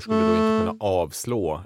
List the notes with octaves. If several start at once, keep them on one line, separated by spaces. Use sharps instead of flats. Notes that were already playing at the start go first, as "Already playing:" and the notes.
A3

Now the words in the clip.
skulle då inte kunna avslå